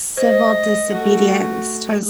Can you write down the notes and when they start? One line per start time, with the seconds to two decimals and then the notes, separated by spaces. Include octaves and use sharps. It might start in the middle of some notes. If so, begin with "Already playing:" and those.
0.17 C5 D#5
0.88 A3 F#4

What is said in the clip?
civil disobedience towards